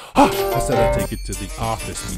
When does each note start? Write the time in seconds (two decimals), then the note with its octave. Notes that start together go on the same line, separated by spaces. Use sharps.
0.23 A#2 G3 A#4
0.38 G4
0.52 F4 A#4
0.72 C3 G3 C4